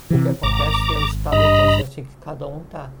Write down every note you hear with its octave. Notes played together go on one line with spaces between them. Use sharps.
C3 E3
G#1 A#5 D6
G2 D#5 A#5 B5